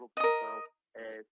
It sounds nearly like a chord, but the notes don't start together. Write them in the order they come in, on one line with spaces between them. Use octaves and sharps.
D#5 D#6 A#4